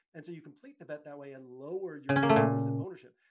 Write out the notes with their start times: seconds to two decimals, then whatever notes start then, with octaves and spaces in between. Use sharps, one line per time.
2.09 C#3
2.16 C#4
2.23 A#3
2.29 A3
2.36 A#2